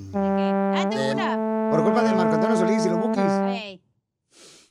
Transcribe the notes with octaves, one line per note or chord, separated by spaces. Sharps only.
G3
A3
G3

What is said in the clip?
¿De qué? Ah, tengo de- una. Por culpa de Marco Antonio Solís y los Bukis. Ay,